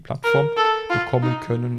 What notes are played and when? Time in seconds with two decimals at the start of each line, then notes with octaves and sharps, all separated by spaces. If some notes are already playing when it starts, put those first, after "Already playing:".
0.24 A#4
0.57 A4
0.90 F4
1.23 D#4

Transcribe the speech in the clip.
Plattform bekommen können.